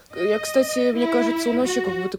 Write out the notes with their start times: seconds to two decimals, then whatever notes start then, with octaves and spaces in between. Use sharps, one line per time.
0.13 D#5
0.97 E4
1.64 F#4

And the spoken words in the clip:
Да. Я, кстати, мне кажется, он вообще как будто